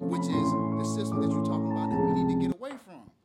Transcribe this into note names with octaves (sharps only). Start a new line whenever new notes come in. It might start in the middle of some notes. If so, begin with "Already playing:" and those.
Already playing: C3 F3 A3 C#4
B5
A2 E3 A3 C#4 C6
C6
C#6
A2 E3 A3 C#4 D6
C6
A#5
A5
A#5
C#2 C3 F3 G#3 A5